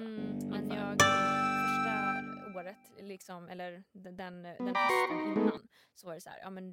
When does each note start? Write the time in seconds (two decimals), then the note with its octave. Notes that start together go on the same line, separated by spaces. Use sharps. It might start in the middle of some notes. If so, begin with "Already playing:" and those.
0.17 G1
1.00 D5 G5 E6
4.60 B3
4.75 D5 G5 A#5 B5 D6
4.89 F#4 B4 A#5 C6 C#6
5.10 D#4
5.36 G#3 A3 B3 D#4